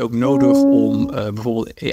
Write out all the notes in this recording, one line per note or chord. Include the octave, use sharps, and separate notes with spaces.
C#4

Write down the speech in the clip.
ook nodig om uh, bijvoorbeeld